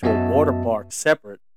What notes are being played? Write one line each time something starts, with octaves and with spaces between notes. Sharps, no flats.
F#2 B3 F#4 D#5 E5 A5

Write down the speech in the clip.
to a water park separate